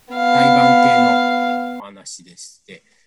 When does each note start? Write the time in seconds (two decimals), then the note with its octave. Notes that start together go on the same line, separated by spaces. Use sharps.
0.14 B3 F5